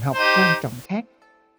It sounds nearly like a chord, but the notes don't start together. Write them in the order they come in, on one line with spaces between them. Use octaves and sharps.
C5 D#4 G4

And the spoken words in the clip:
học quan trọng khác.